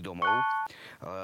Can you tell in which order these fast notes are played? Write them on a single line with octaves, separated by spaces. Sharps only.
C#6 F#6 A5